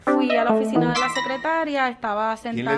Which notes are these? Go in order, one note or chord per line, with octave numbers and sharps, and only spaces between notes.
C4 D4 G4
D#5 E5
A3
D#3 E3 B3
C6 D6 E6 B6
B5 A#6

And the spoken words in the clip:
Fui a la oficina de la secretaria, estaba ¿Quién sentada.